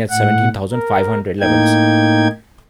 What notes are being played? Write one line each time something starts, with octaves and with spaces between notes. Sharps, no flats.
A2 F#5
A#4
A2 A#3 D#4 G5 G#6